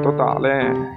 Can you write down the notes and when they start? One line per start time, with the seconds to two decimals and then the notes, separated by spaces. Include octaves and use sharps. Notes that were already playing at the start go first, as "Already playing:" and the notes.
Already playing: D3
0.62 C3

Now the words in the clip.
totale